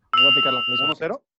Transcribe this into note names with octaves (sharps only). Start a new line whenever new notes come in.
E6 F7